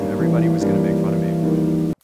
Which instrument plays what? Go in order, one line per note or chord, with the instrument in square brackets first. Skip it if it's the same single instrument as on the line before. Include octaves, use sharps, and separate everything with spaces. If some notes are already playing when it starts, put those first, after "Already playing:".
Already playing: [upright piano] G#1 G2 G3 A#3 C#4
[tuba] E3
[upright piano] G#1 G2 G3 A#3 C#4 [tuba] E3
[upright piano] D#2 D#3 G3 A#3